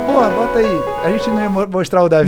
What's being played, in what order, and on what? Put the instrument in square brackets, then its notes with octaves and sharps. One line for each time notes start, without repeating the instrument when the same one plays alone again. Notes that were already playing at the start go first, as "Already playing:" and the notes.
Already playing: [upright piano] G#3 B3 E4
C#4
F#4
B4
B4
B4
C#5
B4
G#4
B4
C#5
B4
G#4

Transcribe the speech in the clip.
Porra, bota aí. A gente não ia mo- mostrar o Davi.